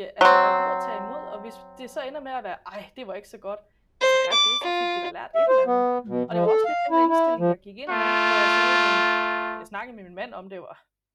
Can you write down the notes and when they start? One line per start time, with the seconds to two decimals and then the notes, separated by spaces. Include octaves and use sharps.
0.21 F#3 C4
4.01 C5
4.32 D6
4.63 F4
5.35 E5
5.49 C5
5.66 B3
6.08 B2
6.31 F3
6.46 A4
6.65 F5
6.91 E4
7.09 E4
7.39 F3
7.88 A3 F4